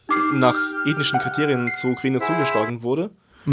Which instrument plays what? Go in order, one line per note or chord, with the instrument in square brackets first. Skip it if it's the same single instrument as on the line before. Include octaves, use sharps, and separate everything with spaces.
[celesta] D#4 D6 C7 [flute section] G4 F6
[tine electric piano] F#5
[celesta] C7
[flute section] E4 G#4 C5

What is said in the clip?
nach ethnischen Kriterien zur Ukraine zugeschlagen wurde